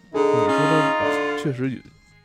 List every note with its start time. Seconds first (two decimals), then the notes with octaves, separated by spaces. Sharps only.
0.14 D3 D#4 G#4
0.48 C#4 F4
1.00 D3 D5